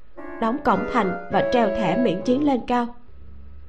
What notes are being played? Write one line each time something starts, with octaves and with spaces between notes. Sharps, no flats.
C#4 D4 E4 F4 C#5
G3 D4 D#4 G#4 B4 F5
E4 C#5
D2 A#2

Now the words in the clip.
đóng cổng thành và treo thẻ miễn chiến lên cao.